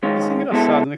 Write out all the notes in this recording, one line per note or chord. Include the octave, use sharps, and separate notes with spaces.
G#2 D#3 G#3 C#4 F4
B2 G#3 B3 E4 A4